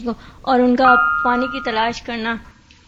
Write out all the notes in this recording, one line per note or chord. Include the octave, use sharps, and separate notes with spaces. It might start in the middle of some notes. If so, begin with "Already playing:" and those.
D#6 F6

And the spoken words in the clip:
کو اور ان کا پانی کی تلاش کرنا